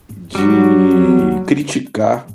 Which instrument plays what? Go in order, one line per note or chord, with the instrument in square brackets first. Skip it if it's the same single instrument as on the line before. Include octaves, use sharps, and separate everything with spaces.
[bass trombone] F#3 [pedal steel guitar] G3 F#4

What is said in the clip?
de criticar,